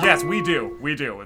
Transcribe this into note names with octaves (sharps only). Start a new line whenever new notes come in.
F4 C#6 B6